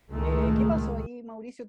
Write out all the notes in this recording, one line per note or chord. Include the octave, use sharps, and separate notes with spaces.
C#2 A#2 D#3 G#3 A3